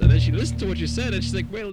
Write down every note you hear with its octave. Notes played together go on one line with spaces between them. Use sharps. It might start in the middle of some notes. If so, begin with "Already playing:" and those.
D#2 A#2